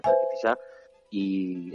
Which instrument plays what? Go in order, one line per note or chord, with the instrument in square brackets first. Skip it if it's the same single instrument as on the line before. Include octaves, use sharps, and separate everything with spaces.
[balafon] B4 C5 E5 G#5